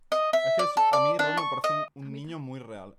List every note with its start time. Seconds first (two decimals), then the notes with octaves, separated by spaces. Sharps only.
0.12 D#5
0.33 E5
0.59 D5
0.77 A4
0.93 D5
1.19 D4
1.37 C#6
1.64 D#5